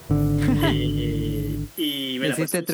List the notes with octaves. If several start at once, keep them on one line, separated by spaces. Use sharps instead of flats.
G#1 D3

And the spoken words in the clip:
Eh, y me la ¿Hiciste prestó.